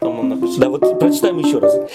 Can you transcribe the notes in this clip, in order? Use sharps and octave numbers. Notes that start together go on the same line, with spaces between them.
E4 D#5
C4
F4
D4
F#4 D#5
D4
F4
D4
G4 D5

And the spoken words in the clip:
там он написал? Да, вот прочитаем еще раз.